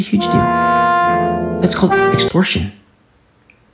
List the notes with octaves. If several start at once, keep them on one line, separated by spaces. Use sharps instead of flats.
E2 E3 A#3 F4
E2 D3 F3 A3
A#1 A#2 G3 A#3 G4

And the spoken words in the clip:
huge deal. That's called extortion.